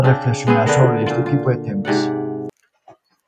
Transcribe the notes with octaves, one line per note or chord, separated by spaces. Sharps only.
C#3 C4 D4
G#3 B3 C4 G#4
D3 B3 A#4
A#2 F4
F4
G#2 C3 D5 F#5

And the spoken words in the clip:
reflexionar sobre este tipo de temas